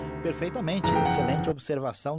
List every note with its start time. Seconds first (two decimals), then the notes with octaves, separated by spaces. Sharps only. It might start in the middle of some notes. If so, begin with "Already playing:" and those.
Already playing: D2 C3 D#3
0.83 G1 F2 C#3 E3 A#5
0.96 G5
1.05 F#5